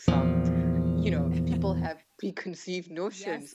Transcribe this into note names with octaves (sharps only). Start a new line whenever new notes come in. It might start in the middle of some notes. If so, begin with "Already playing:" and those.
E2 A#2 F3